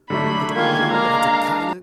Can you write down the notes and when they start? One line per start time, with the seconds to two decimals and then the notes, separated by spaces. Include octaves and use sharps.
0.10 D3 F#3 A3 D5 B5
0.55 D#3 G#3 A#3 F4 G#6
0.91 G#3 A#3 D4 F5 A#5 F6